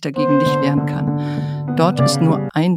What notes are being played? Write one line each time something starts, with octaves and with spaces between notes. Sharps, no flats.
B3 C5
D3
D3
D3
D3
B3
C#3 D5
G3